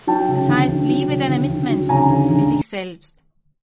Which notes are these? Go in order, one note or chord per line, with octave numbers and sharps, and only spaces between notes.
F#3 G5 A5
C#3
D2
D2
F#3
C#3
D2
D2
F#3
C#3 G#5 A#5
D2
D2